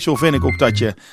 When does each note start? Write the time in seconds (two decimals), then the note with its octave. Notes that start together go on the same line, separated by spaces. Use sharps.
0.16 C#6
0.35 F2
0.49 C7
0.69 G#2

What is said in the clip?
Zo vind ik ook dat je